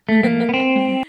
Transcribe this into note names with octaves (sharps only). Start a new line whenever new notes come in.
A3
A#3
B3
C4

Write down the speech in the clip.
Mm. Mm.